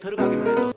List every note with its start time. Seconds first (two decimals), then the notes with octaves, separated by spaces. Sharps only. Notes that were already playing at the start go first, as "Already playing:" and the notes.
0.18 C#2 B2 G#3 B3
0.46 A#4
0.57 B3